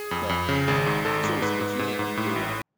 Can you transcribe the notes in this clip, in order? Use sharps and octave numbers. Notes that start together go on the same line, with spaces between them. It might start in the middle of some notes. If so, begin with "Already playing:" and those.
Already playing: G#4
F2
F2
C#3
G#1 G#4
G#2
G#1 A4
G#2
G#2 B4
G#2
G#2
G#2
A2
A1